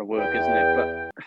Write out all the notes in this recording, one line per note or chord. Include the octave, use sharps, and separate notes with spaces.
E2 G5